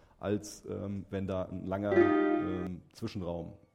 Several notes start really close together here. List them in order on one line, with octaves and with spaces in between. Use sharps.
G4 F4 D#4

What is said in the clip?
als ähm, wenn da ein langer ähm, Zwischenraum